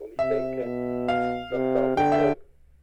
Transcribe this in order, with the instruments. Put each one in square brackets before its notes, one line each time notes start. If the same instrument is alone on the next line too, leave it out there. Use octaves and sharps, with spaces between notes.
[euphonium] C3 [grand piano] E5
[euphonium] B2
[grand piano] F5
[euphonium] C3
[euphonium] D3 [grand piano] G5
[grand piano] E5